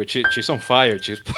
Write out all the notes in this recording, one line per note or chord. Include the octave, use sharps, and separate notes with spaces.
G6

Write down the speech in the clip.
She, she's on fire. She's